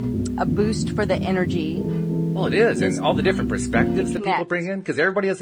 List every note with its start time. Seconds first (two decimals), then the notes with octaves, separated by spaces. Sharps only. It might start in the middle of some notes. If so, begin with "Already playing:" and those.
Already playing: B1 B2 G#3
0.13 B1 B2 G#3
0.45 E1 D#2 D3 F3
0.78 E1 D#2 D3 F3
1.11 C3 D#3 G3 C4
1.44 C3 D#3 G3 C4
1.77 E3 G#3 C4 E4 A4
2.09 E3 G#3 C4 E4 A4
2.42 D#3 F#3 A#3 C#4 F#4
2.75 D#3 F#3 A#3 C#4 F#4
3.08 C2 B2 G3
3.40 C2 B2 G3
3.73 F2 C#3 F3 A#3 C#4